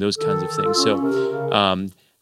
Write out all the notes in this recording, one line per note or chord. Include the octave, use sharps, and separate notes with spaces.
D#3 A4
F4
C#4
C3 A#4
C#3